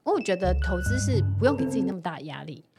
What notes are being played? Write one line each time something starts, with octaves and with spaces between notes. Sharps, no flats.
E7
C#2
F#6
G2
C#3
A4
C4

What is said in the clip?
我觉得投资是不用给自己那么大的压力。